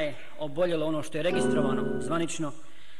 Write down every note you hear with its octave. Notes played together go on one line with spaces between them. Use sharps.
D2 C#3 B3 D4 F#4 G4 F#6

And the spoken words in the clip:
je oboljelo ono što je registrovano zvanično.